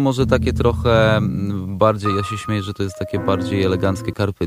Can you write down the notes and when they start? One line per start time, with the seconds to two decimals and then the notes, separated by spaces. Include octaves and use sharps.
0.19 A#1 E2 C3 A3
0.94 C3 F#3
2.05 D#6
2.87 D#5
3.16 A2 B3 C4 E4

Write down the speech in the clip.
może takie trochę mm, bardziej, ja się śmieję, że to jest takie bardziej eleganckie carpe